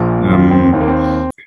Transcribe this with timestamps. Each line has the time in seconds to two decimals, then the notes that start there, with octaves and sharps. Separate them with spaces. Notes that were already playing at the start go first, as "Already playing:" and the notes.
Already playing: A#1 A#2 F3
0.29 D#2 D#3 F4
0.51 C4
0.73 D#2 D#3 C4
0.81 A#3
0.88 C4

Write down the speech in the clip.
Um,